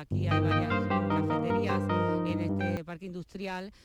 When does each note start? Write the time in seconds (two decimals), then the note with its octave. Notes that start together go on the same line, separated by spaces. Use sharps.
0.11 G1
0.31 D#3 D#5 G5
0.51 A#3 D#5 G5
0.70 G2 C5 F5
0.90 G2 G4 C5
1.10 D#3 A#4 D#5
1.30 A#3 A#4 D#5
1.50 G2 A#4
1.69 G2 G4 C5
1.89 F3 A#4 D#5
2.09 D#4
2.29 G2
2.49 G2
2.61 G5